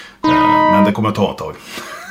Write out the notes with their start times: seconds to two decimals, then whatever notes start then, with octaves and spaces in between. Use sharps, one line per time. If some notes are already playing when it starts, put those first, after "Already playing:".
0.24 D#4 B5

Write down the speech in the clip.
Uh, men det kommer att ta ett tag.